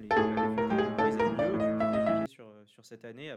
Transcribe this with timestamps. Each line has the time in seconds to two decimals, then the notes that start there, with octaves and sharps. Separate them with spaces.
0.11 A4
0.17 A2 G#4
0.37 A4
0.43 A2
0.58 A#4
0.70 G#3 G4
0.78 G#4
0.98 A2 A4
1.20 A#4
1.26 E3
1.39 D5
1.54 A2
1.60 D#5
1.80 A2 E5
1.93 D#5
2.06 E3 E5